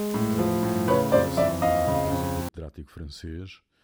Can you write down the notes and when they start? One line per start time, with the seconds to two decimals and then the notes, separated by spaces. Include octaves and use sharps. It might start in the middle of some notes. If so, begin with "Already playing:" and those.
Already playing: G#3
0.14 A2
0.39 F3
0.63 A2
0.88 C#3 B4 C#5
1.12 F2 C5 D5
1.37 E3 D5 E5
1.61 F2 D#5 F5
1.87 C#3
2.12 F2